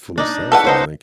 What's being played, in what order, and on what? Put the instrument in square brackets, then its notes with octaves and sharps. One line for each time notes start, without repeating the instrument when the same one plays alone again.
[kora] D4 D#4
[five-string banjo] A4 B4 F#5
[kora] D#4 C5 C#5